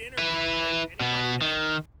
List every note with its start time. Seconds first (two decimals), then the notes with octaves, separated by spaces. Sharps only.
0.18 E4 B4
1.01 B2 B3
1.42 D#3